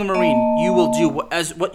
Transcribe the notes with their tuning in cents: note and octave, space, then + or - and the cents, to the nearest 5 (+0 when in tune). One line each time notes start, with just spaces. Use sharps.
A#3 +0 D#5 +0 A5 +0